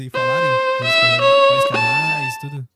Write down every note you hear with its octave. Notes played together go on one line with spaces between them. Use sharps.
C5
E5
C#5
A5